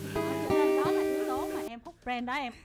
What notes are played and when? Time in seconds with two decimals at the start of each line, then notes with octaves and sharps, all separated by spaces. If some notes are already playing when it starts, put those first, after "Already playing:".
Already playing: G#2 D#3 G3
0.16 E4 G#4
0.50 D#4 G4
0.85 D#4 G4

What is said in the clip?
đó cho nên đó là yếu tố mà em hút brand đó em.